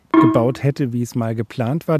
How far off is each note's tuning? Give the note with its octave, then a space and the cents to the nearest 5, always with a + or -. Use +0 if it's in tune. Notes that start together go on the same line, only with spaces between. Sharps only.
E4 -30 C#6 -45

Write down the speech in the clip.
gebaut hätte, wie es mal geplant war.